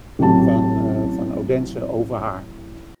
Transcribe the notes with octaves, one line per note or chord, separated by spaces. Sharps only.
A1 C3 F#3 A5